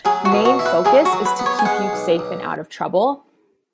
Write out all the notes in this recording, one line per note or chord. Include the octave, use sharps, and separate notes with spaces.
F#3 G#4
F#4
B2
F#4
E4
B4
F#3 G#4
F#4
F#3
B4
B3
C#5
G#5
G#3 F#5
B1
B1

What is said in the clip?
main focus is to keep you safe and out of trouble.